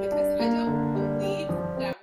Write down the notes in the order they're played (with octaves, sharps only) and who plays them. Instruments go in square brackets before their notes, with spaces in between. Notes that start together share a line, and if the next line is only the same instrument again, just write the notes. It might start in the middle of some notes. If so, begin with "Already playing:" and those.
Already playing: [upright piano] G3
D4
A#3
D3
G3
G4
F3
C4